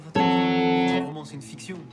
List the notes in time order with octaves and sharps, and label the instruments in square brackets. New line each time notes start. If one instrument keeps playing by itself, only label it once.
[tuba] F2 [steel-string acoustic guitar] A4 [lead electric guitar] C#5 F#5